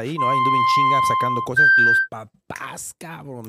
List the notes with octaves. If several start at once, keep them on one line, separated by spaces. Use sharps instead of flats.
C6
G6